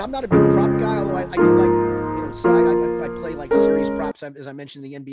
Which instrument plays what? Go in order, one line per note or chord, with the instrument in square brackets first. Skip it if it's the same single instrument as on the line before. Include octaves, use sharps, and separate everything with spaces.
[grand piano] F2 C#3 F3 G#3
G#2 F3 A#3 F4
F3 A#3 F4
G#3 C#4 A#4